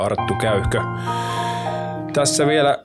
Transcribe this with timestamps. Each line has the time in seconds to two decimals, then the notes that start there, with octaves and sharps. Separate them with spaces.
0.18 A#2 G5 C6
0.47 A#2 C6 F6
0.77 F3 C6 F6
1.06 A#3 A#5 D#6
1.29 C6
1.36 F3 F5 A#5
1.66 F3 D#5 G5
1.96 D#3
2.18 D#5
2.25 D#3
2.41 F5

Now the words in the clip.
Arttu Käyhkö. Tässä vielä